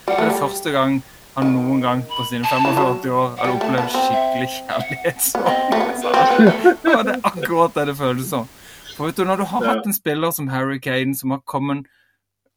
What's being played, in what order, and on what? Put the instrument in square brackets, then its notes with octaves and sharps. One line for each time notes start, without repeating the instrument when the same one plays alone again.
[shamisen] G3 [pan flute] F#5
[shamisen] A3
G3
D#3
[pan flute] B5
A5
[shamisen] E3
F#3
[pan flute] F#5
[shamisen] G3 [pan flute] G5
[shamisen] A3 [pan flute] A5
[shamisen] B3 [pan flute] A5
[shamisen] C4
[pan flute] E5
E5
F#5
[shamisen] B3
[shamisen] C4 [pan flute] D#5
[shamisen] A3
B3
[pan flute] B4
[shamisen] C4 [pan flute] C5
[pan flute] A4
[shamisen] B3 [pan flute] B4
[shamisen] A3 [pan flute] A4